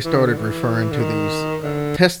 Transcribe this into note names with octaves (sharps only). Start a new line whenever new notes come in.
E3
D3
D3
E3
D3
D#3
D3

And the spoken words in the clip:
started referring to these uh, test